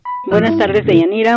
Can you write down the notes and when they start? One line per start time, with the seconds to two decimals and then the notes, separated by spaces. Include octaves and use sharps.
0.05 B5
0.31 G#1 G2 A#2 F3 D#5 F#6
0.42 G#2 E4
0.64 F#2 C3
0.84 G#2 C#3 E3 A3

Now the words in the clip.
Buenas tardes, Deyanira.